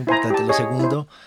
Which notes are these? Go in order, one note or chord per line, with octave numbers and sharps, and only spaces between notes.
E4 C5 G#5 A#5
G4 A5
G#4 C#5 D#5
E4 C5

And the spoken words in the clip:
importante. Lo segundo,